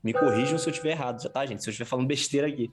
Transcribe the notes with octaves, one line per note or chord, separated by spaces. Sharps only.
B4 C5 G5 D#6 F#6 G6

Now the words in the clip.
me corrijam se eu estiver errado, já tá, gente? Se eu estiver falando besteira aqui.